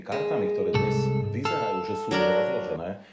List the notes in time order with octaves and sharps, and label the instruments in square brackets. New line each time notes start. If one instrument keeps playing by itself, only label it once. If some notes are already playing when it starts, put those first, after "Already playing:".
[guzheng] G#3
[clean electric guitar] C2 G#2 A4
[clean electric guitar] A4 [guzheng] F5
[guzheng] F#3 D4 A#4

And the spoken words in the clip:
kartami, ktoré dnes vyzerajú, že sú už rozložené,